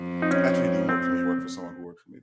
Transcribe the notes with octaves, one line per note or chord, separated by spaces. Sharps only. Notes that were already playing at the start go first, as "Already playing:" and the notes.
Already playing: F2
D#4
C#4
C4